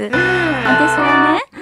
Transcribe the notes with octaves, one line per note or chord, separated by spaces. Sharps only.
C2 B4 F#6 A6
A4 E5 C6 F#6
D#4 F#4 D5